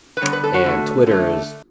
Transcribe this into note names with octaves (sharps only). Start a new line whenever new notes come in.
B4
D3 G3 B3 C#5
B4
A4
F#4
D3 A3
D3 A3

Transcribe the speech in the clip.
and Twitter is